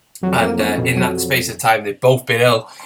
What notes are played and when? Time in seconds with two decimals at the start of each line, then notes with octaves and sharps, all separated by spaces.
0.23 F2 F#3
0.41 A#3
0.60 C#4
0.78 B2
0.97 F#3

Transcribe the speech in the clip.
And uh, in that space of time, they've both been ill